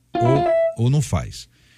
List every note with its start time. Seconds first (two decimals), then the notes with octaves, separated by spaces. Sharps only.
0.15 F4
0.25 E4
0.36 F4
0.46 E5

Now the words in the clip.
ou ou não faz.